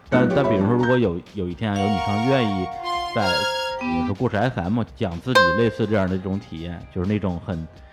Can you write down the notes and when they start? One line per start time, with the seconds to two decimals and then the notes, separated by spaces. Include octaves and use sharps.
0.12 A#1 A2 B3 D#4 F#6 C#7
0.30 F4 G4 C#5
0.44 A1 C#5 E5 B5
0.59 G3 D4
0.80 A#5 G6
1.76 A#4 F5 F#5 C#6
2.81 F4 C6
3.21 C5 A#5 F6 G#6
3.79 B3 G4 G5
5.35 C5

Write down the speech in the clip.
但但比如说，如果有有一天啊有女生愿意在，比如说故事 FM 讲自己类似这样的这种体验，就是那种很